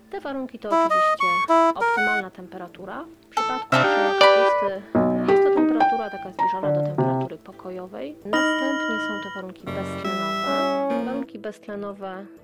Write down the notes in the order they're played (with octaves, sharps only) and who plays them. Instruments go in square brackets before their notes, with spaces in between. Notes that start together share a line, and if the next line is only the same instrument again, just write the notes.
[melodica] E4
D#5
C#6
E4
A#4
F#5
[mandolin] A4
[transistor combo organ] C3 E5 [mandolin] D4 D#4 F5
[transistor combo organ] G4
[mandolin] B4 B5 [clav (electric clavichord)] D5
[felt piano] B1
G4
D#4
G5
A#5
D3
C3
[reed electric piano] D#4 D#5 [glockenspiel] B5 A#6 [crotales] F6 F#7
[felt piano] F#1 [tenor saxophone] G3
[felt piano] G3 [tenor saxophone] E5
[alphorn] C#4
[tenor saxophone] F3 [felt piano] A#3